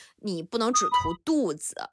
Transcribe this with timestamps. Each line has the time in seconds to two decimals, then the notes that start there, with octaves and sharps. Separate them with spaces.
0.74 D#6
0.92 B5